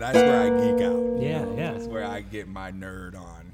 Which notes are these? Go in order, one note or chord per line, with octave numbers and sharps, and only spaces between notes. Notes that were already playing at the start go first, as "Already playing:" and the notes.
A#3 B4 F5 F#5